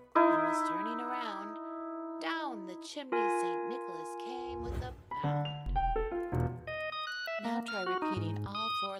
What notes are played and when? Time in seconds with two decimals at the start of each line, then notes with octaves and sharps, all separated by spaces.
0.15 D#4 E4 D#5
3.12 F4 A#4 G#5
5.11 B5
5.24 D3
5.45 F7
5.76 G5
5.96 A4
6.11 F4
6.32 E1
6.67 D#5
6.92 D#6
7.07 F#6
7.27 E5
7.45 A#3
7.68 F6
7.86 F#4
8.02 D#4
8.16 G#2
8.55 D#6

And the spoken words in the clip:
and was turning around, down the chimney St. Nicholas came with a bound. Now try repeating all four